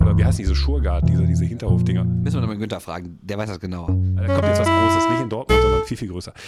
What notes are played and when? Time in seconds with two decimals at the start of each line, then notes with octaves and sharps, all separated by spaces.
0.01 D#1 D2 G2 E3
0.46 C#2
1.02 F2 B2 E3
1.67 F2 A#2 F3
3.88 F#2
4.28 C#4
4.42 G#3
4.66 E4
5.50 B1 A4